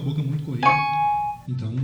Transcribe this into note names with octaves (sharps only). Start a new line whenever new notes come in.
G#5 C#6